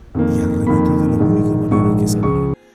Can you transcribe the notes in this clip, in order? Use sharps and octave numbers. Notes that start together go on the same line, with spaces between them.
F2 D#3 A#3
F2 D#3 A#3 B5
A#1 G#2 D#3 G#3
A#1 G#2 D#3 G#3 C#6
C#2 C#3 F3 C#6